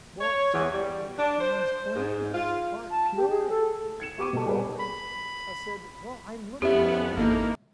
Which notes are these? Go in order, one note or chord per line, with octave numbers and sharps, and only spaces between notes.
C#5
E2
G3
D4
C5
G#2
F4
A5
G4
G#4
A4
G#6 C#7 E7
G4 C#6 D6 D7 D#7
B2 A4
G3 G#4 B4
B5
F2 B3 C#4 E4 G4 E5
G#1 A#3 D#4 E4 A4